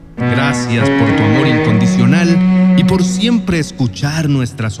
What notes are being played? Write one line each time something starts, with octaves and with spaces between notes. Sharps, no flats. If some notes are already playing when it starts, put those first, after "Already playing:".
B2
C#3
D#3
F#3
F#3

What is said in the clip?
Gracias por tu amor incondicional y por siempre escuchar nuestras